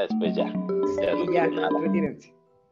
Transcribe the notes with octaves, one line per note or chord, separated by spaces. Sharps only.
A3
F#3
D4
F#3
G4
D4
D5
D4
F#4
D4
A#4
D4
G3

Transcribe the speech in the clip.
después ya, ya no y ya, nada. retírense.